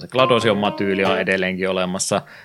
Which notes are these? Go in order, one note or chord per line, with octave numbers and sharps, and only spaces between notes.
F4
C#3
D#4
A3 D4 F#4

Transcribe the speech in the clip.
se GLaDOSin oma tyyli on edelleenkin olemassa.